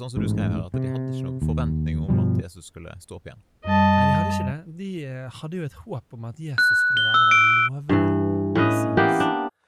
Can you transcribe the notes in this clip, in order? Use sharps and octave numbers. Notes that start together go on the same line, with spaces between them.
A1 G#2
C3
D#2
G2 B2 F3 G3
F#2 G3 D#5 A5
F#6
G7
E6
D7
G2 E3
A2 C#4 B4 D#5
E3 A#3 B3 G4
D4